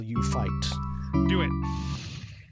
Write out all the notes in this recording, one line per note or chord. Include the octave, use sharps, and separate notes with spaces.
D2 C#3 G3 C#6 E6
B5 D6
C#6 E6
D2 C#3 F#3 C#4 E4 B5 D6
B5 D6
B5 D6
B5 D6
A5 C#6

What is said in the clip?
you fight. do it